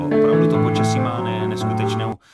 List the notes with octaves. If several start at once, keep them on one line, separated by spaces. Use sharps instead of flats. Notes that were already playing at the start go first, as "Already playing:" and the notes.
Already playing: D3
A3
E3
A2
A2
C4
F#3
F#4
A2
G4